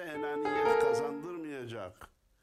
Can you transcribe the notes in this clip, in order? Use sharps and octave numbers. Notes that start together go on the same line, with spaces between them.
A4
G#4
A4
A#3 A#4